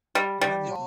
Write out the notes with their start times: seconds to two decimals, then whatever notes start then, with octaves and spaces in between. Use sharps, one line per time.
0.15 G3
0.41 G3